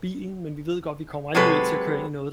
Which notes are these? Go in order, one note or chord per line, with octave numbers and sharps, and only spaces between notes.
C3 F#3 G#3 A4 B4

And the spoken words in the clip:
bilen, men vi ved godt, at vi kommer alligevel til at køre ind i noget,